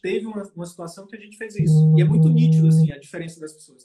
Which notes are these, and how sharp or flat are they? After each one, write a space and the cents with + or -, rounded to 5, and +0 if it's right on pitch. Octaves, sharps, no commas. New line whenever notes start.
D#3 +10
D#3 +40